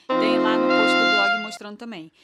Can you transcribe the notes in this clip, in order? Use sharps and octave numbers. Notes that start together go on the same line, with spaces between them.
F3 C4 D#4
F5